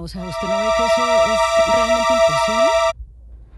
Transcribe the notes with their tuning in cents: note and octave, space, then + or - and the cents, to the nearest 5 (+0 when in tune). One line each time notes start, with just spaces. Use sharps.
E5 +0 A#5 +0 D6 +0